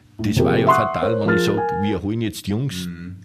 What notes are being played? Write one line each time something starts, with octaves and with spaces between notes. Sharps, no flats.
A2
C3 F3 A#3 G4 G#4
E5 F#5 C6 C#6 D#6 F#6
A#4 C5 C#5
F3 G#4 A#4 F6 A6
A#4 G#5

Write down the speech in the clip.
das war ja fatal, wenn ich sage, wir holen jetzt Jungs, mhm.